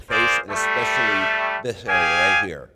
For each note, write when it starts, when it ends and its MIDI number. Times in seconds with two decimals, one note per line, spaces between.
0.11 0.38 65
0.11 0.38 68
0.11 0.38 70
0.11 0.38 72
0.11 0.38 74
0.50 1.57 55
0.50 1.57 57
1.89 2.41 67
1.89 2.41 68
1.89 2.41 77
1.89 2.41 80